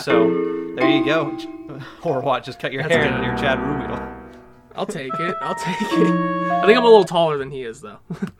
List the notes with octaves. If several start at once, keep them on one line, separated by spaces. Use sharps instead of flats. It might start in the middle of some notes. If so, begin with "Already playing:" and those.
F3 C4 E4 G#4 A4
D#4 E4 F#4 E5 G5 C6
F5
C2 B2 A#3
E5
A#5
F3 D#4 E4 C#5
F5
E5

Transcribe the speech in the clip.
So there you go. Horwat. Just cut your That's hair good. near Chad Ruhwedel. I'll take it. I'll take it. I think I'm a little taller than he is, though.